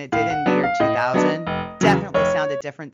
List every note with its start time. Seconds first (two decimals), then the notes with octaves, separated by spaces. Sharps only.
0.12 A2 F5
0.30 F#5
0.46 F#3 B3 D4
0.63 F5
0.80 A2 D#5
1.14 F#3 B3 D4
1.47 F1
1.81 E2 C#3 F#3
2.14 F1 C#5